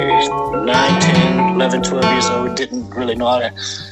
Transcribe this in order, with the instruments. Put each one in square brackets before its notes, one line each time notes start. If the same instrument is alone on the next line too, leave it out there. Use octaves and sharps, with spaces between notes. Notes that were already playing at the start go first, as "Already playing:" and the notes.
Already playing: [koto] C#3 [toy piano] B4
[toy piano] A5
C#6
B4
[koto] A3 [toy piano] E4
[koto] F#3
[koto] E3 [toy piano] E5
[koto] F#3 [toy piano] E4
[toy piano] A5
E5
B4
[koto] A3 [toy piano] B4
[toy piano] B4